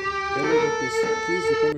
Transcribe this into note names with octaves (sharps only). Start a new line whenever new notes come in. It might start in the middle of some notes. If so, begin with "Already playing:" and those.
Already playing: G4
A4
A#4
A4
A4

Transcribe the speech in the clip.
Ela é uma pesquisa, como